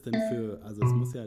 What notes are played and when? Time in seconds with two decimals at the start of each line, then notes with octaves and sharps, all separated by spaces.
0.13 A3
0.82 B2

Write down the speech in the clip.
denn für, also es muss ja,